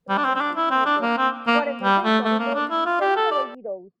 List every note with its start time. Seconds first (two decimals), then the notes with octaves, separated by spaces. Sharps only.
0.09 G3
0.17 D4
0.24 C4
0.35 C4
0.41 D4
0.56 E4
0.71 C4
0.86 D4
1.02 A#3
1.17 C4
1.47 A#3
1.83 G3
2.04 A3
2.24 A3
2.39 A#3
2.54 D4
2.70 E4
2.86 F4
3.01 G4
3.16 A4
3.31 D5